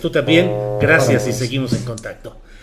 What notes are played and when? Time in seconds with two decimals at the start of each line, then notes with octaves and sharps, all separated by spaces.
0.27 G#2 B2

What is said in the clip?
Tú también. Gracias y seguimos en contacto.